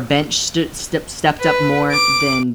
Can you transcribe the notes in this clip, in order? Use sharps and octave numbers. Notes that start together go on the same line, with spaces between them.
B4
D6